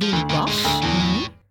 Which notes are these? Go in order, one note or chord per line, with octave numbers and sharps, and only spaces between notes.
F3
D2 E3
D2 C3
A2 G#3
G#2
D2 A2
E2 A2
E2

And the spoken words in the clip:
doen was. Mhm.